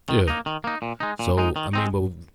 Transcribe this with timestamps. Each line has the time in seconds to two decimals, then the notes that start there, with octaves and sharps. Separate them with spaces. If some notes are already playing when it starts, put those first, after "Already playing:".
0.09 D#3
0.28 A#3 D#4
0.46 D#3
0.64 A#3 D#4
0.82 A#2
1.00 G#3 D#4
1.19 A#2
1.38 G#3 D#4
1.56 D#3
1.73 G#3 C4 D#4